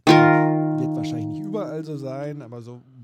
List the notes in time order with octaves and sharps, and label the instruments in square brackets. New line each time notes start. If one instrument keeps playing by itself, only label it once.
[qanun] D#3 F4 A#4